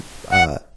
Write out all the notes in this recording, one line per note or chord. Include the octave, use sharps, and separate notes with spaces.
F#5